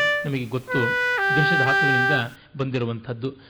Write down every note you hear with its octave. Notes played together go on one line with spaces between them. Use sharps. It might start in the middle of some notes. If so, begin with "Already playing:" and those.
Already playing: D5
B4
G4
G4